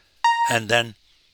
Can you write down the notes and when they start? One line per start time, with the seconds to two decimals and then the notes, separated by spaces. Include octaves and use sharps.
0.24 A#5